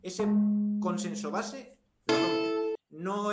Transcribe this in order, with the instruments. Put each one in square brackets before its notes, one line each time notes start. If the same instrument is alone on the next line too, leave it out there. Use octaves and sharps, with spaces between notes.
[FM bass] G#3
[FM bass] E4 [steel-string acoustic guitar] A4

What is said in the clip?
Ese consenso base lo rompe. No